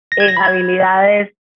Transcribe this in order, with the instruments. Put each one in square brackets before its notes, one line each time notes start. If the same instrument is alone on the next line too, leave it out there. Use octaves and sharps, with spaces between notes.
[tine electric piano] A#6
G#6
A#6
B5
G#6